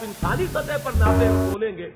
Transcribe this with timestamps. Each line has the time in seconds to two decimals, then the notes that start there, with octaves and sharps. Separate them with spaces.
0.22 C#3
0.94 E2
1.05 F#2